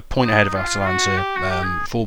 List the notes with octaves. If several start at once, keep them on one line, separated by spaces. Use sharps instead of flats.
D#4
F4
F4
F#4
G4
F#4
G4
G#4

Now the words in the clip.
point ahead of Atalanta, um, four